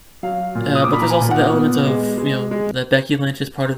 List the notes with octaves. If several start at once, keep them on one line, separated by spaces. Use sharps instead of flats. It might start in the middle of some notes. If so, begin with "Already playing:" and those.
F#3 F5
A#2
D#6
D6
A#2
B5
A#5
G#5
A#2
F#5
B3
G#3
G#3
G#3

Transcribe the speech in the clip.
uh, but there's also the element of you know that Becky Lynch is part of